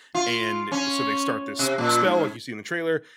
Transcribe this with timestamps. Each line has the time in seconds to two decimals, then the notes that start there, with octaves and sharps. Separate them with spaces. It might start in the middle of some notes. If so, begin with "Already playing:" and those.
0.15 F4
0.72 C#4
1.59 C3
1.78 A#2
2.04 G#2